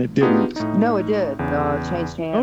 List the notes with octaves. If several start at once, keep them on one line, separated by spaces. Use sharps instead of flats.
B3 D4 D#4 F4 G4 G#4
A2 D#4
E2 C#3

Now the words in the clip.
it didn't. No, it did. Uh, changed hands. Oh,